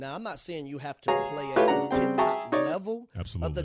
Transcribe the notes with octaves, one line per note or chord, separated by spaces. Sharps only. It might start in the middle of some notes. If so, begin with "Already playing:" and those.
G#4 C#5 F5 G#5 A#5
A3 E4 F4 G4 B4 C#5
C#3 D4 F#5 A#5
C#3 G3 C4 G5
G#4 E5 G5 A5 A#5 C#6
D#4 C#5 D5